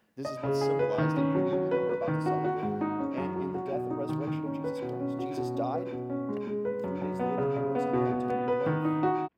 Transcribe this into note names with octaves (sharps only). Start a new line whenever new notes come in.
D#5
C#3
G#4
B4
D#3
C#4
F#3
F#3
B4
B4
D#3
F#4
F#4
G#2
D#4
C#4
F#2
F#3
F#4
B2
D#4
D#3
D#3
C#4
B4
B2
C#4
F#4
B2
C#4
B4
B2
C#4
G#3
G#3
B4
F#2
F#2
B3
C#3
C#3
B3
B2
B2
B3
B4
D#3
D#4
F#4